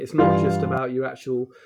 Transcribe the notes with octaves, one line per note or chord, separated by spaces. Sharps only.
G2 E3 G3 F4 F5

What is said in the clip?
It's not just about your actual